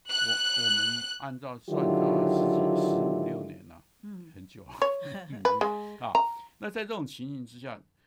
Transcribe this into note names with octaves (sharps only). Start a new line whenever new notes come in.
F#6
D3 D#3 F#3 E4 F4 G4
C#5
B4
G#3
A#5